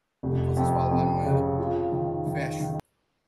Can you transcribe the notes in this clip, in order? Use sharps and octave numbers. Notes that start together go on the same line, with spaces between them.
F1
F2
F2
C#3
F4
D#3
D#3
D#3